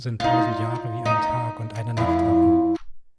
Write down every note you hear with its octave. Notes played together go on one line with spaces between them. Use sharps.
D#4 F4
D#4
F2 E4